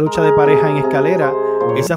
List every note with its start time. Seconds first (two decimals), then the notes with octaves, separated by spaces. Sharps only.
0.06 G#3 A#4
0.15 G#4
0.24 A#4
0.45 C3 G#4
0.83 C3 G#4
1.22 G#3 C5
1.60 A#2 C5
1.69 C#5